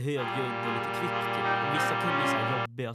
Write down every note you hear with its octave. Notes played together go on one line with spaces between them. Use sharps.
A#2 G3 F4 G#4
F4 G#4
F4 G#4
D#4 G4
C4 D#4
C#4 F4